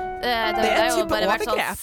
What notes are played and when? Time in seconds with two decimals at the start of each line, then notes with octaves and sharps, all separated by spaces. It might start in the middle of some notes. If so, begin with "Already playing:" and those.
Already playing: F#4 F#5
0.43 F4 F5
0.54 G5
0.61 F#5
0.68 F5
0.75 E4 E5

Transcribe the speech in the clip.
Eh, Det er et type overgrep. vært sånn overgrep.